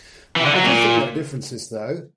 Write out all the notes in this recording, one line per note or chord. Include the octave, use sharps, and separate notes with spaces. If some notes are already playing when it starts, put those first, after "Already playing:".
E3
D3
F#3
A#2